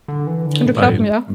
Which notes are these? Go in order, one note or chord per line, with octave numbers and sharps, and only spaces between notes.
D3
E3
D3
A2
G2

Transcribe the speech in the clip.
könnte bei, klappen, ja.